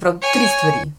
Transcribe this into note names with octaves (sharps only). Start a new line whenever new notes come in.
C#5 G#5